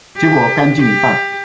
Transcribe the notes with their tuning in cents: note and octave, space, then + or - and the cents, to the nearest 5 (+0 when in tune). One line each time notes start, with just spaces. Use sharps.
G4 +30
G4 +20